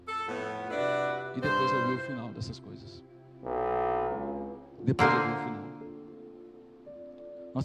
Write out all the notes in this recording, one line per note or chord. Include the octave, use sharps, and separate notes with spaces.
A4
A2 F3 B3
D4 E4 F#4 B4 D5
G2 C5
B1
C#2
D3 A#3 C5 G#5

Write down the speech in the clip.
E depois eu vi o final dessas coisas. Depois eu vi o final. Nós